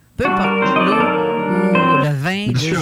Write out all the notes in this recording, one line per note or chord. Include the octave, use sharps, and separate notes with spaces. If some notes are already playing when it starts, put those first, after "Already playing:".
G3 D4 F#4
A#4
D#3 F#3 C4 C5
D#5
D5
A4
D#3 F#3 A#3 A#4
G3 D4
F#3 C4 C5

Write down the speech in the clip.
Peu importe, l'eau ou le vin, Bien le sûr.